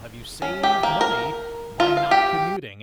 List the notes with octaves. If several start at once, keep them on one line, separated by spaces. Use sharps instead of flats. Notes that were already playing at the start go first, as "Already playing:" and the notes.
C#4
G4
A#3
A#4
F4
F5
G4